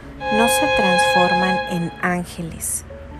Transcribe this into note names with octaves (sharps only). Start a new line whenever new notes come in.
C5 G#5